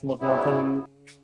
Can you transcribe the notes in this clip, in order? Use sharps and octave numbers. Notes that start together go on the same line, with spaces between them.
G#2 C#3 F#3 G3 B3 E4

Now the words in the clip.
Można tym